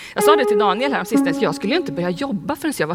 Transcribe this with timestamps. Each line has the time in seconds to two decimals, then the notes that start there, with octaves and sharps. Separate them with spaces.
0.19 G#4
1.14 C#4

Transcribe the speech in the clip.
Jag sa det till Daniel här sistens, jag skulle inte börja jobba förrän jag var